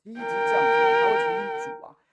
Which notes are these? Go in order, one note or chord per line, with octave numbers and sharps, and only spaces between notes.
A#4 G5